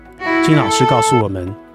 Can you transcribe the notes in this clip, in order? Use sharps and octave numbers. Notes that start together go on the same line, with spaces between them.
E4 F#4
A4